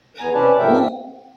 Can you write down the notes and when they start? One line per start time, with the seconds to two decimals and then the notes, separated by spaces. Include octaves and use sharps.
0.20 E2 B3 G#5 A#5
0.34 C3 C#4 B4 D5 A5
0.59 G#2 F3 A3 A#4 E5 G5